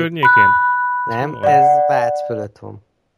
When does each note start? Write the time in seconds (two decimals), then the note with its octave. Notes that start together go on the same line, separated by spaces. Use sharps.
0.23 B5 F#6
1.43 D5 F#5